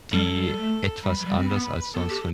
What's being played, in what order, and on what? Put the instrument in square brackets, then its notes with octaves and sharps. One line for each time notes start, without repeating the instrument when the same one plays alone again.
[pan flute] G3 [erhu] A4
[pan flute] F#3
G3
G3
A3
[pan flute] G3 [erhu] B4
[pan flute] F#3
G3
C4
B3
[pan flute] B3 [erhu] A4
[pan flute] G4